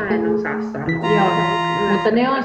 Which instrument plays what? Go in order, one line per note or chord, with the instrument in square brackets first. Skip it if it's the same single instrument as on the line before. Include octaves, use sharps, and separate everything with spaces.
[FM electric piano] A3 G#4
E3 B6
[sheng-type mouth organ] F4 A#5